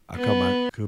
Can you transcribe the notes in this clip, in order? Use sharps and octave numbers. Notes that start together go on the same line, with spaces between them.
B3